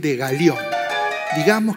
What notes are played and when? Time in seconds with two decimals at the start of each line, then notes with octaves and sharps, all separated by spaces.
0.29 G5
0.56 D5 G6
0.72 D5 F5 F#5 A5
0.90 G#4 B4 D5
1.11 D#5
1.27 E5 F#5